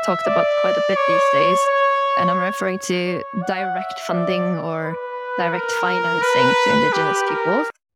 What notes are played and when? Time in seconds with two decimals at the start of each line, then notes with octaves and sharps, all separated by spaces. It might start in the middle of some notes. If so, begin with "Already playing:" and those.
Already playing: E5
0.26 D5
0.96 C#5
1.67 C#5
3.07 C#5
3.43 F#5
3.77 E5
4.12 D5
4.82 B4
5.53 A#4
6.22 B4
6.93 G4
7.27 A#4